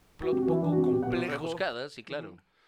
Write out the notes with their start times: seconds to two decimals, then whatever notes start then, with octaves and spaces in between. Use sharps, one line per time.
0.23 F#4
0.32 C3 G4
0.42 F#4
0.47 E3 E4
0.62 E3 D4
0.72 F#4
0.78 C3
0.83 F#4
0.92 B2 G4
1.03 F#5
1.07 B2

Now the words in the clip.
plot un poco complejo. Rebuscada, sí, claro.